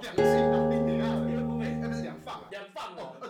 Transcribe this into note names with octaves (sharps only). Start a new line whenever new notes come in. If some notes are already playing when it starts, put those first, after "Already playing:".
D#2 G#4